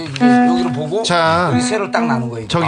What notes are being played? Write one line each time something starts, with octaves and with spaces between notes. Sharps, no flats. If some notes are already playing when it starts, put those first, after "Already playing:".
B3
B3
A#3